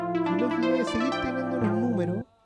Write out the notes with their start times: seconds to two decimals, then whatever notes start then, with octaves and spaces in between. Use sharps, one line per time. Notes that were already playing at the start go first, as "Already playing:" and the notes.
Already playing: A2 F3 E4 F4
0.15 E4
0.26 D4
0.39 D4
0.51 E4
0.63 C5
0.75 C5
0.87 D5
1.00 E5
1.12 G5
1.61 A2 F3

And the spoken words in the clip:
Y Loki debe seguir teniendo unos números